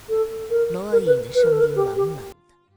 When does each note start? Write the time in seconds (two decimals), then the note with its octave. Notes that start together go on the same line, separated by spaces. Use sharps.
0.09 A4
0.50 A#4
0.92 A#4
1.07 B4
1.35 B4
1.43 A#4
1.52 A4
1.61 A#4
1.76 G4
1.96 G4